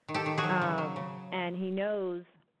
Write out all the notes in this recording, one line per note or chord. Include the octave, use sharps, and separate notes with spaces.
D#3
G4 A4
D#3
F#4 G#4
F#3
C#3
F#3
C#3